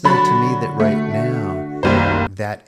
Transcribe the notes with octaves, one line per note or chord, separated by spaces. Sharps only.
D3 F#3 F#4 B5 A6
A3
F1 C2 F#2 D#3 A#3 C5